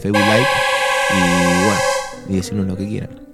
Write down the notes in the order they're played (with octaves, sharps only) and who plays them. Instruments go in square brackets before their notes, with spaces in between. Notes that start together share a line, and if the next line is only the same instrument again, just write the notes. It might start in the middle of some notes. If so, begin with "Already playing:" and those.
[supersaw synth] C5 C#5 G5 G#5 B5